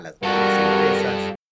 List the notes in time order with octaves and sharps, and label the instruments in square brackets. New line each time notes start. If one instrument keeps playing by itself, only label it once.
[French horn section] G2 A#4 [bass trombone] G3 [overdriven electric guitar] F4 A4 [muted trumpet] F#4